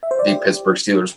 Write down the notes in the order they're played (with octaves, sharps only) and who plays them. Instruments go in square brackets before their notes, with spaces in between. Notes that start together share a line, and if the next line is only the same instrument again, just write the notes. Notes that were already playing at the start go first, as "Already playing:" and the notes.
[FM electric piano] E5
C5
D5
G4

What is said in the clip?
the Pittsburgh Steelers?